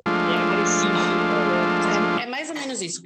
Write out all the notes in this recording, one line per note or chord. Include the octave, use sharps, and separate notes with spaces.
F3 G#3 A3 D4 F4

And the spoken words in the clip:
é agressivo para o homem. É, é, mais ou menos isso.